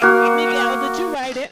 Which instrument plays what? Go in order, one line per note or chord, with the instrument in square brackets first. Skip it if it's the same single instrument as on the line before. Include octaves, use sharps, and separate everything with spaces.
[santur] A#3 F#4